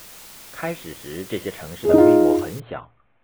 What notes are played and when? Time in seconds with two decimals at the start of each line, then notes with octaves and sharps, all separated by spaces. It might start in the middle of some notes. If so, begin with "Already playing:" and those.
1.85 G#4
1.89 D#5
1.94 D#4
1.98 F4